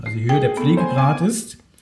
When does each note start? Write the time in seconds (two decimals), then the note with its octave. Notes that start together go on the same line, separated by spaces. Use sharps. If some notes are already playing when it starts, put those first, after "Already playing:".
0.06 C7
0.29 G#4 G5
0.57 A3 B3
0.77 C5 G#5
0.98 G#5 D6